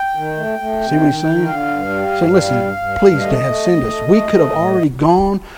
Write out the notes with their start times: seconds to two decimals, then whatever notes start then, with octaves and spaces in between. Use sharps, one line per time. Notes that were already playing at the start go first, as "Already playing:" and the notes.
Already playing: G5
0.15 D#3
0.37 A3
0.59 A3
0.80 C3
1.02 D#3
1.24 D#3
1.46 D3 F5
1.67 G2
1.90 G3
2.12 G2
2.33 G3
2.55 G2
2.77 G2
2.99 G2
3.20 A3 D#5
3.42 A3
3.64 A2
3.86 A3
4.08 A3
4.30 A3
4.52 A2